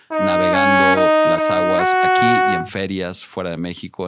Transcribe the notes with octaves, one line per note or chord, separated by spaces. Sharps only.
D#4
C#4
D#4
D#4
F#4